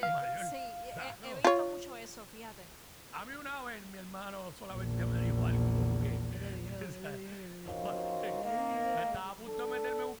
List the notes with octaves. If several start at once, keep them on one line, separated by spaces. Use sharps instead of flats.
F5
F4 C#5
A#1 E2
A#3 C4 C#4 D#4 F4 F#4
D#3 A#3
D4 A4